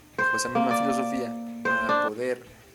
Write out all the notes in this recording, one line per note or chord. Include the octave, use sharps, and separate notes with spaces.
C5
A#3
D5
C5
D4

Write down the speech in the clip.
bajo esa misma filosofía para poder